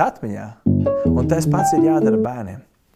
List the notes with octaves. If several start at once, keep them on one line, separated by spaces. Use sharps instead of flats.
G1
C#5
E2
D#3
D3
G5
E4
A3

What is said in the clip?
atmiņā. Un tas pats ir jādara bērniem.